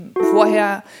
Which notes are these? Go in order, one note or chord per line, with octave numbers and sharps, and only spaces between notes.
E4 F#4 A4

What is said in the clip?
vorher